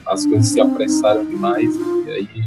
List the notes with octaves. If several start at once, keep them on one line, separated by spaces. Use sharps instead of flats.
D4
C4
D4
C4
D#4
D#4
F4
D#4
D#4
F4